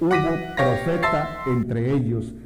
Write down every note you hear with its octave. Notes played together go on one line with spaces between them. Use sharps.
F#5 D6 A#6 B6 D#7
G4 C#5 F5 A#6
E5 A5 C6 E6 A6 C7